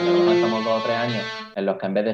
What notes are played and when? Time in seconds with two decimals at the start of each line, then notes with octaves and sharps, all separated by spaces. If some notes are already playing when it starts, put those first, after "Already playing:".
Already playing: F3 G#3
0.27 A3
1.09 A3